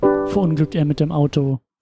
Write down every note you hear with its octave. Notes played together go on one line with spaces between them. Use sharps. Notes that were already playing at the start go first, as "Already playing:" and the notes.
D4 G4 B4 D5